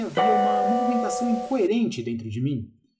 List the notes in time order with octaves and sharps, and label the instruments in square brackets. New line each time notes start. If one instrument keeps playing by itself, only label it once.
[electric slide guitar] B4 C5 D5 F#5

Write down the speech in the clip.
havia uma movimentação incoerente dentro de mim.